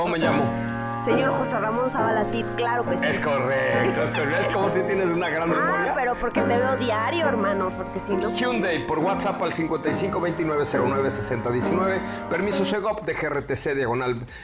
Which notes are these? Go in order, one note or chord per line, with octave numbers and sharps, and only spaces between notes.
A#2 G3 A#3 C#4
D#3 A#3 C#4 G4 A#4
A#2 G#3 C4 F4
A#2 F3 A#3 C#4
A#2 G3 C4 G4 A#4
F3 A#3 D#4 G#4 C5
F3 C4 D#4 A#4
G#2 G3 C#4 G4 A#4
G3 A#3 C#4 G4 A#4
G3 A#3 F4
C3 F3 A#3
G2 D#3 G#3 D#4
G#2 G3 C#4 G#4
G2 G3 A#3 D#4 G4
G3 C#4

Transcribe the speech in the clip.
¿Cómo me llamo? Señor José Ramón Zavala claro que sí. Es correcto, es correcto. Es como si tienes una gran ah, memoria. Ah, pero porque te veo diario, hermano, porque si no. Hyundai por WhatsApp al 55 29 09 60 19. Permiso SEGOP de GRTC diagonal.